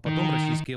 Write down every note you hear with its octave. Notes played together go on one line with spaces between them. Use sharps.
D#3